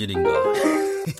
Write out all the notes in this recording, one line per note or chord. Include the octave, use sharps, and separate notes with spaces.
G4
A#4
C5
G#4
G4
D#4
G4